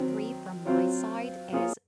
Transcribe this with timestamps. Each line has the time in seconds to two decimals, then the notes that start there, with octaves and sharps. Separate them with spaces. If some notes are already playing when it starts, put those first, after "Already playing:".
Already playing: D#3 F#3 C4
0.65 F#3 C4 F4 C5
1.53 A#3 F4 G#4 C#5